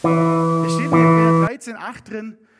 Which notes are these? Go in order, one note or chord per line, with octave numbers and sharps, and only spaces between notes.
E3
E3